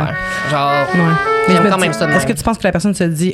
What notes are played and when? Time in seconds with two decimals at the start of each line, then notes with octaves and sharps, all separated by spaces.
0.11 F#3 F#4
0.39 A3
0.68 C#3 F4
0.88 F#4
0.97 C#3
1.07 G4
1.25 C#3 A4
1.55 C#3
1.84 A3 E4
2.03 F#4
2.12 C#3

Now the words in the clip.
affaires. Genre, Ouais. Mais J'aime quand dis, même ça Est-ce que tu penses que la personne se dit,